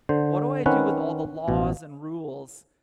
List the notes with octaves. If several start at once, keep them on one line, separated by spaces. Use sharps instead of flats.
D3 C5
D#3 C4 C#4 B4 F#5
A1 B2